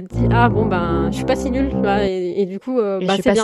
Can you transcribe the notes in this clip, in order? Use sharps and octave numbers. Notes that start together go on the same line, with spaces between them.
A#1
G#1
C#2
C2
C2